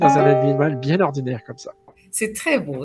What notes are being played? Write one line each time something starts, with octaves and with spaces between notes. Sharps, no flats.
C#4 D5 G#5
G4 A4 D#5